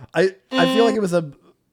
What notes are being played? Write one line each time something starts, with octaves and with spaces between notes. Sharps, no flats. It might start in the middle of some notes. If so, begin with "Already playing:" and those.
C4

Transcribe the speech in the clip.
I I feel like it was a